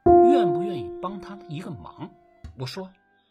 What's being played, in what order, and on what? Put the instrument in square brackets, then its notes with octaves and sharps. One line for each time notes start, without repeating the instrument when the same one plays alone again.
[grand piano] F4